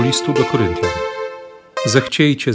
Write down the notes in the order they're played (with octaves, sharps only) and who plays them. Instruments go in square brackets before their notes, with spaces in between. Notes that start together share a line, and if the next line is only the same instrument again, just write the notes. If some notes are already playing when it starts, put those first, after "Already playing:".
Already playing: [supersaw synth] F4 A4
F4 A4
A4 C5
C5 D#5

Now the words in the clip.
listu do Koryntian. Zechciejcie